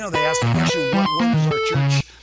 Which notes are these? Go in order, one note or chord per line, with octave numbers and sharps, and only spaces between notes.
B4
A#2
E2
B4
G3
C6
A#3
D#3
A4
C#3